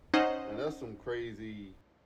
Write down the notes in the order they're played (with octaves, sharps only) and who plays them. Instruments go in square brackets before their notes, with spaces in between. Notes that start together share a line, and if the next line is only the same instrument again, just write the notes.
[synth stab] C#4 D#4 C5 D#5 F#5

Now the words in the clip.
Now that's some crazy